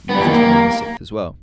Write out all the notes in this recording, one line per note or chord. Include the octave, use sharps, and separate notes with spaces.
B3
G3
E3
D#3
A#3